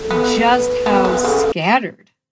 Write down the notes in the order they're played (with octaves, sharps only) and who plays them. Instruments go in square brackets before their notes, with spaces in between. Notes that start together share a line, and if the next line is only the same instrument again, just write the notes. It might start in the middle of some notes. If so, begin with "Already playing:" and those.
Already playing: [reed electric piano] A4
[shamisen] B3
[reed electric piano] B4
[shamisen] B3
B3
[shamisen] C#3 [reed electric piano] A4